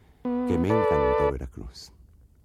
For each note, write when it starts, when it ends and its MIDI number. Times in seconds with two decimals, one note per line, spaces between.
0.25 0.63 59
0.70 1.29 69
0.70 1.29 71
0.70 1.29 74